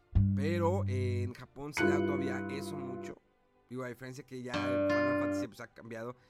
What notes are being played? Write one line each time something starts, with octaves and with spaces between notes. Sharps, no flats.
G2
G2 E4 F4 F#6 C#7
G2
F4